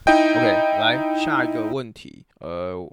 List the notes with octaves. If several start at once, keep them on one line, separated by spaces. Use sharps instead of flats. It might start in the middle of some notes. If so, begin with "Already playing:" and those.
D#4 E4 D#5 G5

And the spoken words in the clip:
OK，来下一个问题，呃，